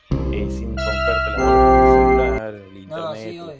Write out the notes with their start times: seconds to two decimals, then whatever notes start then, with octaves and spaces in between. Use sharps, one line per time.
0.12 C2
0.77 E5 F6
1.37 A#1 C3 G4 C7